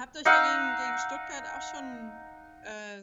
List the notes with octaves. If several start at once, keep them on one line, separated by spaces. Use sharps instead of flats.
D#4 F5 F#5 E6